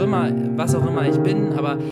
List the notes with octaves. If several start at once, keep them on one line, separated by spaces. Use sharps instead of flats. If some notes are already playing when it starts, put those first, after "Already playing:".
Already playing: C3
A#2
C3
C3
C#3
D#3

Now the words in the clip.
immer, was auch immer ich bin, aber